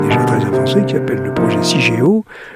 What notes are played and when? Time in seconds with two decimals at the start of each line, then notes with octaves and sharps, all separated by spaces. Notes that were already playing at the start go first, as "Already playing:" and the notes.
Already playing: D3 G3 A#3
0.10 B2
0.53 C3
1.36 F3 A#3 D#4